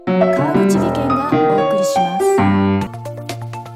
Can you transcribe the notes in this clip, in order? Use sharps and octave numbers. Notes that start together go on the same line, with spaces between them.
F#3
E5
D3
G3
E1
D#6
D#3
C#5
G5
G4
G2